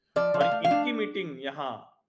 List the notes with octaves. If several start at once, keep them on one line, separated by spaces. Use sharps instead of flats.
F3 D5
F3
F5
A3
F5
D4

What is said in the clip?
और इनकी मीटिंग यहाँ